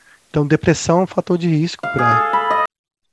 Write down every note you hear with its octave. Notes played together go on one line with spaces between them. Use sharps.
F5
G#4
A4
B5
D#5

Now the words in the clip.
Então, depressão é um fator de risco para